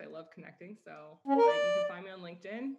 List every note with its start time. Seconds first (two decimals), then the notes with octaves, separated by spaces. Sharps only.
1.28 C#4
1.38 A#4
1.47 D5